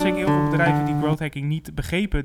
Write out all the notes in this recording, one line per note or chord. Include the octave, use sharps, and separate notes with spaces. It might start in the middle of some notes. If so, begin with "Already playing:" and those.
Already playing: F#3 D4
D3
D3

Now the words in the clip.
zeker heel veel bedrijven die growth hacking niet begrepen...